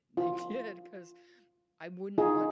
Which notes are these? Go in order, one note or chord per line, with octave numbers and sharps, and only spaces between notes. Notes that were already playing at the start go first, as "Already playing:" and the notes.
F4
D#4 F4 G#4